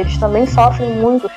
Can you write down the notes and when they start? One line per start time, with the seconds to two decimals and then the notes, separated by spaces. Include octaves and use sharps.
0.03 C#2
0.52 B2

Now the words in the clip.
Eles também sofrem muito.